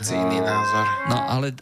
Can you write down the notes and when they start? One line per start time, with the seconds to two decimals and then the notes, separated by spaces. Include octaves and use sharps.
0.03 F#2
0.49 C5
0.95 C#4